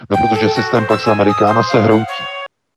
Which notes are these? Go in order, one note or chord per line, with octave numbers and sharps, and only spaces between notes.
G5
A4
F#4
C5
E6
G#5
D#6
C5
F5
F#5
C#5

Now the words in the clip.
No protože systém Pax Amerikána se hroutí.